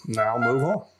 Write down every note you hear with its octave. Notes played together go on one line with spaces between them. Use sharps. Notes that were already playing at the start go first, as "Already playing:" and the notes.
E5
F5